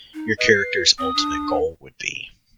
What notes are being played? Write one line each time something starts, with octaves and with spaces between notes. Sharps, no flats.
D#4
B4 D#5
C7
C4 D#6
D4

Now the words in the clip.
your character's ultimate goal would be?